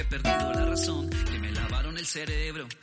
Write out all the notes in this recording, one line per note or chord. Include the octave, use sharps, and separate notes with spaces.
E4 F#4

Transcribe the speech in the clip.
he perdido la razón, que me lavaron el cerebro